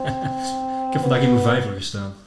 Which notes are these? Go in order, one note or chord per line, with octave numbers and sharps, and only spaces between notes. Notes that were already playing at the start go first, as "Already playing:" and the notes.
Already playing: C4
B3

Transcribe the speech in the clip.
ik heb vandaag in mijn vijver gestaan.